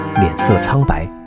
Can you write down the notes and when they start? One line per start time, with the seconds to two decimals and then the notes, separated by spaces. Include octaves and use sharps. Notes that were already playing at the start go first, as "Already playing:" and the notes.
Already playing: G2 D#3
0.16 G5
0.39 G2 F3 G5
0.50 F5